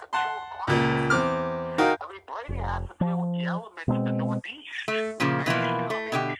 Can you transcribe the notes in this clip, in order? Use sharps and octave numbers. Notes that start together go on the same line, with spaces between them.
F#5 A5 C6
C#2 A#2
E2 C4 D6 F6
D#4 F#4 A#4 F5 G5
F1
F3
B2 G#3 A3 C4
A3
A#2 C#3 F3 A#3
B2 E3 F3 A#3
A3
B2 D3 G4